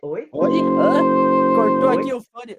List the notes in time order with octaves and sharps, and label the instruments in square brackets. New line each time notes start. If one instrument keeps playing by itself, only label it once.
[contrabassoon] F#1 [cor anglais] C5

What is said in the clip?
Oi? Oi? Hã? Cortou Oi? aqui o fone.